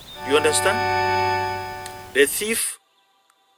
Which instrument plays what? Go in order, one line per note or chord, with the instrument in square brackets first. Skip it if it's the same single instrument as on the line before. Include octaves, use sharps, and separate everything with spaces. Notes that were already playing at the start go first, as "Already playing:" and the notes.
[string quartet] G2 F#4 D5 F#5 A5 G#6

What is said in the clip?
Do You understand? The thief